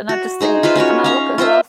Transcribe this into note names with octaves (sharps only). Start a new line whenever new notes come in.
F#4
D#4 G#4 C5
F4 B4 C5 F5
C#4 F4 F#4 C#5
C#4 F5 A#5
F4 C5 D#5 E5